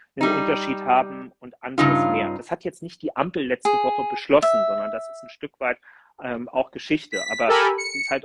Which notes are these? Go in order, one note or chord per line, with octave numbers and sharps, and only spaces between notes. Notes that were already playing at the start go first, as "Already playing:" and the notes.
G3 D#4
G2 C#3 D#4 F4
G#4
E5
B6
G4 A4 A#4 G#5 B5
C#7